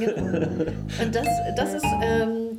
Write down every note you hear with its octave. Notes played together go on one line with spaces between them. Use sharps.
F#2 A#2 F#3
G#1
F5 E7
G3
D2 G2 D3 G#5 A#5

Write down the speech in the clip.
genau. Und das, das ist, ähm,